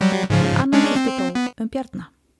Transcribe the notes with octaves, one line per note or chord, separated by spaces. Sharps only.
F#3 G3
G#2 C#3 F3
G#3 C#4 D4
C4
B3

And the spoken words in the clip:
Annað gildi þó um bjarnar